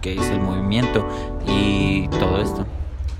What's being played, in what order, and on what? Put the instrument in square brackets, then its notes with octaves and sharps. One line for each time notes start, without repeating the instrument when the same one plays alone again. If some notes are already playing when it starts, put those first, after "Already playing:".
[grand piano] B2 [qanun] A3 D4 F#4 B4
[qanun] A3 D4 F#4 B4
[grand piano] C3 [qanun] A3 D4 F#4 B4
[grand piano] D3
[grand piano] E3 [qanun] A3 D4 F#4 B4
[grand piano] G3